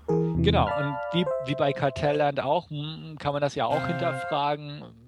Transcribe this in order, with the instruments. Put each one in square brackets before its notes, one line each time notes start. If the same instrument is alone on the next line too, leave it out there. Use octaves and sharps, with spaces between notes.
[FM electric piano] E3 G#4 A#4
E2 C3 E3
D5 F5 A5 B5 F6
C5 E5
[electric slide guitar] C3 [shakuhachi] C5 [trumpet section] F5